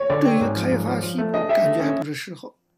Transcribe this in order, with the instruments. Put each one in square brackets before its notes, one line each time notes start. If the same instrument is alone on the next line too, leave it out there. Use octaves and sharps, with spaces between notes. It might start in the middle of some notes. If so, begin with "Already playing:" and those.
Already playing: [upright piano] C#5
[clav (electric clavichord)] D3 [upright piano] D5
[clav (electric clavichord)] C4
G#2
F3
G#2
F3
F3
A3
[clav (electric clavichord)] D4 [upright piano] D#5
[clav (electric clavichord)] G4 [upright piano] E5
[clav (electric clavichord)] A3
C#4